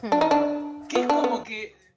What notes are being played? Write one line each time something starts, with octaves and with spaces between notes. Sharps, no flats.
D4
D#4
D4
B3
D4
B3